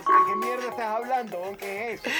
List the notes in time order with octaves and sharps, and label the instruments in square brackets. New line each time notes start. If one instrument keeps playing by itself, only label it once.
[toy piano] F#4 C#6